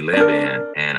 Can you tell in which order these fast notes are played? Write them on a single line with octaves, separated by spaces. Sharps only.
D5 D4 A#4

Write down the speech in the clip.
live in. And